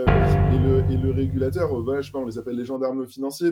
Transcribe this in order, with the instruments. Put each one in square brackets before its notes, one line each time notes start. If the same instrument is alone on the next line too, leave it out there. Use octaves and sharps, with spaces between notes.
[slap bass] G1 F2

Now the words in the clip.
et, le, et le régulateur, voilà, je sais pas, on les appelle les gendarmes financiers,